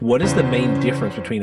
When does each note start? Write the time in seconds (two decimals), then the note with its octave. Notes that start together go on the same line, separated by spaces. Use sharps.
0.23 E2 C#3 C#4 C5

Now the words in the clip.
what is the main difference between